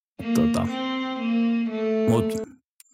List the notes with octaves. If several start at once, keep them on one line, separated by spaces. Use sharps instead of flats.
A#3
C4
A#3
A3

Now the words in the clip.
että tota, mutta